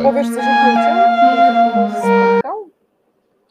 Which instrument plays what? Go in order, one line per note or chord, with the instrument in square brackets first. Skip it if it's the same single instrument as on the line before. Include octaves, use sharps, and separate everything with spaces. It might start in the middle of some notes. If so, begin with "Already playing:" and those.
Already playing: [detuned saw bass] A#3
[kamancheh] G#5
F5
[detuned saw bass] C4
A#3
G#3
[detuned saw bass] G3 [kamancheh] A#4